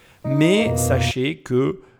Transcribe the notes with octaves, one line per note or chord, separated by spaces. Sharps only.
D#4
F2 B2 A#3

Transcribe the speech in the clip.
mais sachez que